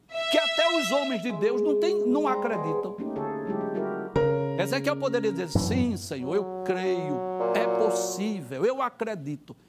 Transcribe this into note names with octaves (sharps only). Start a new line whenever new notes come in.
E5
G#3 E5
G3 C5 E5 A#5
B2 G#3
A3 A#3 C#4 D#4 G4
D3 F4 G#4 A4 C#5
F#3 G#3 E4 G4
C#4
G3 E4 F#4 G4 A#4
C#3 A#4
F#2 A2 E3
F#3
A#2